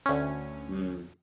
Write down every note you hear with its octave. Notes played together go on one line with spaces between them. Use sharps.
D2 C#4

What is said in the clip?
Hm.